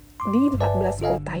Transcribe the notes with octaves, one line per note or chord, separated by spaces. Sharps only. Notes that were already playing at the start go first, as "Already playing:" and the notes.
C6 D6
B4 D5 E5 G#5 A5
F4 A4 D#5 F5 G#5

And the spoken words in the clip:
Di 14 kota